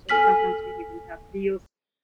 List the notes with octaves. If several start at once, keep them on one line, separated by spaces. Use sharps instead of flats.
A4 G#5 F6 B6 F#7